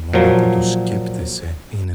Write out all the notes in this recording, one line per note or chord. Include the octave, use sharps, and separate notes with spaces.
A#2 F3 F#3